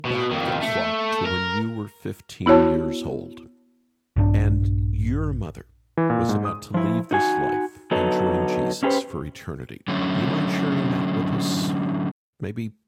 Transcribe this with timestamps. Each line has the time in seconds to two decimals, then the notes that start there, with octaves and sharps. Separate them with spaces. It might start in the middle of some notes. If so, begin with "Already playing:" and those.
0.05 B2
0.31 F2 D#3
0.61 A3
1.25 A#4
2.46 B3 E4 F#4 C#5 A5
4.16 A#1 G2 D4
5.97 E3
6.10 A#2
6.29 G#2
6.45 D#6
6.74 F3 E4
7.11 D#4 F#4 G#5
7.91 D3 F#3 B3 D#4 F#4 A4
8.83 C#4 E4 G4 A4 B4 C5
9.88 D3 F#3 A3 C#4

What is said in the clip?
back the clock to when you were 15 years old and your mother was about to leave this life and join Jesus for eternity. Do you mind sharing that with us? Maybe